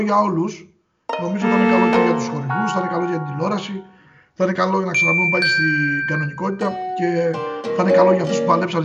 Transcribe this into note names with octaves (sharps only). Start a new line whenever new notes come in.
D#5 A#5
A#3 A4
F#3 A#4 C5
F#5 G#5 A#5 C#6 F6 F#6
D7
G6
F#4 F#5
D4 G4 A#4 C5 D5
G2 B2 D#3 E3
G2 A#3 C#4 D4
A#3 C#4 D5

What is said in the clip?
για όλους. Νομίζω θα είναι καλό και για τους χορηγούς, θα είναι καλό για την τηλεόραση, θα είναι καλό για να ξαναμπούμε πάλι στην κανονικότητα και θα είναι καλό για αυτούς που παλέψαν